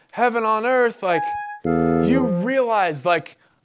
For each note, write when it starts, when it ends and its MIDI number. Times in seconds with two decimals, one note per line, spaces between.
1.12 1.52 80
1.65 2.27 40
1.65 2.03 59
1.65 2.03 69
1.65 2.03 77
2.12 2.44 53